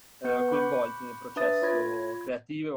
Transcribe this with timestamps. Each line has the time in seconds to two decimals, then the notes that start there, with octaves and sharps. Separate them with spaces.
0.24 B3 B4 G6 C#7
0.51 F#5 B5 C#6 D6 G6
1.36 D4 B4 E5 D#6 A6
1.62 F4 C#5 B5 G#6 A#6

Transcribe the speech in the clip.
eh, coinvolti nel processo creativo,